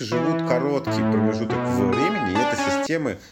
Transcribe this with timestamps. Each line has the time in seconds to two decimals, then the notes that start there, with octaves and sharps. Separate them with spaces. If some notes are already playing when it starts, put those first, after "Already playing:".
0.12 E3
0.87 A2
1.50 B2
1.92 G#4
2.35 D4
2.58 C#4